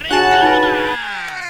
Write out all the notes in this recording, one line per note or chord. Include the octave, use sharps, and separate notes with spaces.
C#3 D4 F#4 F#5 A5 F#6
D#4 B4